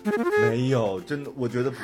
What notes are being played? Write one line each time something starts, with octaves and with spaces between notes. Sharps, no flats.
G#3
G#4
A#3
F4
G#4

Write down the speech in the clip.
没有，真的，我觉得不是。